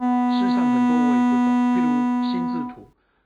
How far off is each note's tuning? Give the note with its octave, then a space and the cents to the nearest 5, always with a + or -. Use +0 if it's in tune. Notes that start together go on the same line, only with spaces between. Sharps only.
B3 -5